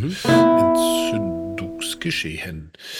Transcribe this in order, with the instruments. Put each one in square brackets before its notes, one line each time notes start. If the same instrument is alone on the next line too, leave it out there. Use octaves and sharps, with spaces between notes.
[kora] B3 E4